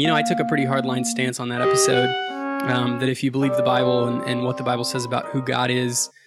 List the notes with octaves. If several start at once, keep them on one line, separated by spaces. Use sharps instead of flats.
A#3 F5
G4 D#5
F#5
C#4
G3 A4 D5 G5
C4 B5
B5
A#4 D#5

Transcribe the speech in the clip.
You know, I took a pretty hardline stance on that episode. Um, that if you believe the Bible and, and what the Bible says about who God is